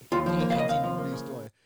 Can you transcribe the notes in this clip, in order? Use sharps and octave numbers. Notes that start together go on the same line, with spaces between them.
D#2 F4
F3
A#3
F5
C#3 D#5
D#2 F5
F3
A#3
C#3